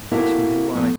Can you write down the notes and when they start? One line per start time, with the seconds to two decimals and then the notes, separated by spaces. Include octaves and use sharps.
0.11 A#3 C4 E4 F#4 A4 A#4
0.75 F3 A3 B3 F4